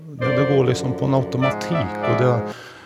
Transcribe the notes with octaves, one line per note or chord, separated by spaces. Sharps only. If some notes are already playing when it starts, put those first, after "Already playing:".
F#2 D3 F3 C5 D5
G#2 F3 G#3 D5 E5
D5 E5
D5 E5